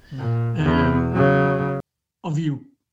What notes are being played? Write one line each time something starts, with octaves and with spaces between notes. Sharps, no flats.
A#2
E2
C#3 F#3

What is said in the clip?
Mm. Øhm, og vi jo,